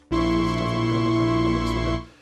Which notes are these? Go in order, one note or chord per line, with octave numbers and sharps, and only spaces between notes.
A#1 E4 C6 C#6